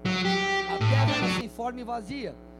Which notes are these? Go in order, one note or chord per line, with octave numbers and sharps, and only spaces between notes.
F#3
G4
A2
D4
F#3